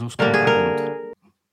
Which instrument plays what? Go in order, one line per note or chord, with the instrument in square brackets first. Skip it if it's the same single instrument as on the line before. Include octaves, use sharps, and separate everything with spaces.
[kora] D3 G3 A#3 A#4
G#4
A#4